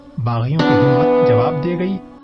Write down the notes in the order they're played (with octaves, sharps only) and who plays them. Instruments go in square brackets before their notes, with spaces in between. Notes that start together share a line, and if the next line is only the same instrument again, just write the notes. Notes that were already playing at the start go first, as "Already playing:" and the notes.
[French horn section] E3 B3 [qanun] D4